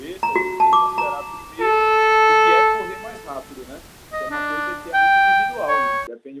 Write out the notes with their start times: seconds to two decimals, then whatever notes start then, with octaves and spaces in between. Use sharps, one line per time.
0.23 A#5
0.36 F#4
0.60 A5
0.73 D6
0.98 A#5
1.60 A4
4.13 D#5
4.31 D4
4.94 G5
5.69 C#5